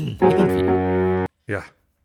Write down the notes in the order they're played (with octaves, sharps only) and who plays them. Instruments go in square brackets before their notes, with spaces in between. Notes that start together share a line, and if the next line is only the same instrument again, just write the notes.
[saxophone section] G#2 [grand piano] F#3
[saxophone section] F#2
E2
F#2
[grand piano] F#3